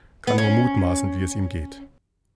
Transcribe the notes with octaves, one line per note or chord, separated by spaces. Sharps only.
B3
C#4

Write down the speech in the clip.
kann nur mutmaßen, wie es ihm geht.